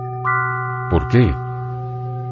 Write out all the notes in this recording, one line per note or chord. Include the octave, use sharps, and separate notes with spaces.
C6 D6 D#6 F6 F#6 B6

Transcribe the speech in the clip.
¿Por qué?